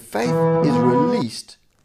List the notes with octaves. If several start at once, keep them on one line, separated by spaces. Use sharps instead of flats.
E3
B3